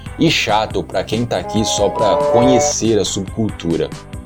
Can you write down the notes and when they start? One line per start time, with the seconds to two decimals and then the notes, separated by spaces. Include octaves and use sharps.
1.44 G#3
1.67 C#5
1.94 B5
2.10 D3
2.31 F#5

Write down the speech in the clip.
e chato para quem está aqui só para conhecer a subcultura.